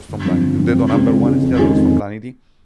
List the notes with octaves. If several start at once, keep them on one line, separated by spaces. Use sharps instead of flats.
G1
G2 F3 C4
G1
G2 F3 C4
C#2
C#3 G#3 C4
C#2
C#3 G#3 C4
F2
D#3 G#3 C#4 G#4
F2